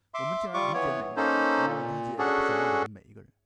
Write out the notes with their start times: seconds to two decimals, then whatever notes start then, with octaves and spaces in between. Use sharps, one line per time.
0.14 E5 C6 D6
0.54 G3 F4 C#6 D6
0.74 E3 B3 C#5
1.17 A#3 C#4 D#4 A4 C5
1.67 A#2
2.19 C#4 D4 F#4 G#4 A4